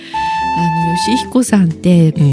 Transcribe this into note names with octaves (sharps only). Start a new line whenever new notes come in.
A5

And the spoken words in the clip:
あの吉彦さんってうん。